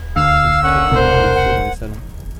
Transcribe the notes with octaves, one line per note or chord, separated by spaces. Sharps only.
D2 F5 E6
D3 A#3 C#4 F#5
E1 C2 B2 A#4 C5
F#5